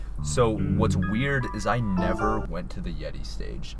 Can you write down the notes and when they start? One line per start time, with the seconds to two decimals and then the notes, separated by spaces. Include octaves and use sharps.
0.19 D2
0.57 F#2 D3 F#3 G3
1.02 D#6 G#6
1.41 B5 D6
1.97 G#1 G#3 E4 F4 A5 E6
2.19 A1 G4 D5 D6 F6